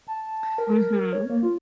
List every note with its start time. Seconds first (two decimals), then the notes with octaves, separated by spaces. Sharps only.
0.07 A5
0.58 A#4
1.13 C#5
1.30 A#3
1.43 F4